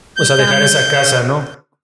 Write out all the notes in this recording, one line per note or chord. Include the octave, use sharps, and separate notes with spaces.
G6